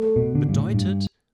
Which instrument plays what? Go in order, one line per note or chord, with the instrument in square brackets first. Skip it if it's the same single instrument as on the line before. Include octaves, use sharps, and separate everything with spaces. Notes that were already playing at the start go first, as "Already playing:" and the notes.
Already playing: [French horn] A3
[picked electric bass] B2
D3
G2
A2
G2